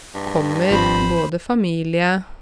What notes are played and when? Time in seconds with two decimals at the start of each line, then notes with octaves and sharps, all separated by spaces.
0.15 G2
0.70 G#1 F3 C4 C5 B5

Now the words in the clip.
kommer både familie,